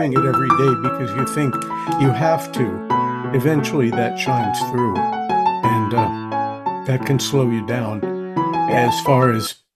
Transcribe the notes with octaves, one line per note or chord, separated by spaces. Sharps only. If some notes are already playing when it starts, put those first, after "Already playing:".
E3 E6
E6
E3 D6
E6
C#4 E6
A3 E6
E3 E6
B5
E3 G#5
F#5
C#4 G#5
A3
B2 B5
B2
A3
F#3 F#5
B2 G#5
F#5
G#5
B2 A5
B5
A3 G#5
F#5
F#3 G#5
A5
A2 B5
A2 A5
C#4 G#5
F#3 A5
A2
A2
C#4
F#3
E3 B5
G#5
E3 G#5
A5
B3 B5
E6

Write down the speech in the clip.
doing it every day because you think you have to, eventually that shines through and uh, that can slow you down yeah. as far as